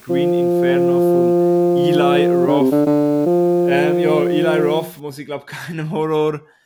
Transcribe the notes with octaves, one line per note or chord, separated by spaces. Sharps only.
F3
D3
C3
D3
D3
F3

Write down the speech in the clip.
Green Inferno vom Eli Roth. Ähm, ja, Eli Roth muss ich glaube keinem Horror-Fan